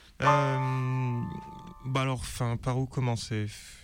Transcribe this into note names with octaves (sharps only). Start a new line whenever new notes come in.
D5 A5 C6 D#6